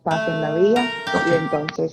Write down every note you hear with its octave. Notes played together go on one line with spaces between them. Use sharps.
A3
A#4
G4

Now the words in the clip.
pasen la vía y entonces